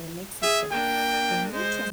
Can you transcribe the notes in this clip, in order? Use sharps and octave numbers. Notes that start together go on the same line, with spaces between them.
G#4 E5
A#3 D4 G5
G#3 C5